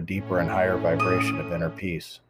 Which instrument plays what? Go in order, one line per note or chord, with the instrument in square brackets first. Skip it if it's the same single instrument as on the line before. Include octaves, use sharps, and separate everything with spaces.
[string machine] A2 C#4
[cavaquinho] D#6